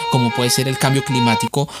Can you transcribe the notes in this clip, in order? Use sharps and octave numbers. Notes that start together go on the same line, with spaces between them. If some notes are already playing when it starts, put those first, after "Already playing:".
Already playing: A#4
G#4
G#4
A#4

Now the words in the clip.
como puede ser el cambio climático,